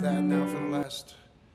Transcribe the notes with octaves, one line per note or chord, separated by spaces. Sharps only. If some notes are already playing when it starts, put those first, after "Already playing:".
Already playing: F#3
D4
G3 B4
D3